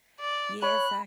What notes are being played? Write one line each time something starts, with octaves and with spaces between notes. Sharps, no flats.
D5
C#5 B5 F#6